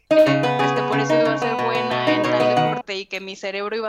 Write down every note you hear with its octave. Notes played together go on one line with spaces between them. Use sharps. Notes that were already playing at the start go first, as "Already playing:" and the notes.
D#4 D#5
C#3 C#5
B3 B4
C#3 G#4
B3
C#3
D#4
C#3
B3
B2
B3
B2
D#4 B4
B2 C#5
B3 D#5
D#3 F#5